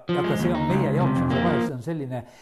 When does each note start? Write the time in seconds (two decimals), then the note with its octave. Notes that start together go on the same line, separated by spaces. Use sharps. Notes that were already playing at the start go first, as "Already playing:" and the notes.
0.09 F3
0.24 G#3
0.39 D#2
0.55 D#4
0.70 C#2
0.85 C#2
1.00 C3
1.16 F2
1.30 A#3
1.46 F3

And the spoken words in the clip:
aga see on meie jaoks on see vahest, see on selline